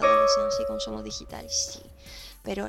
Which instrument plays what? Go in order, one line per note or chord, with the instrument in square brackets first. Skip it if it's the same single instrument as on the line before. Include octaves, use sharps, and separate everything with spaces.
[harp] C#5 D#5 D6 E6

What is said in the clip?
adolescencia y consumo digital, sí, pero